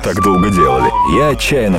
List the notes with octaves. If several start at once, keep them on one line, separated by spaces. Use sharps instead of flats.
D6
G5
A#5
B5
C#6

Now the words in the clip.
так долго делали. Я отчаянно